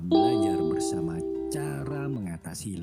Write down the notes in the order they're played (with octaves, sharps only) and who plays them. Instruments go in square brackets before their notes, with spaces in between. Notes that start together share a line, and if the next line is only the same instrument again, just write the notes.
[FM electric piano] E4 G4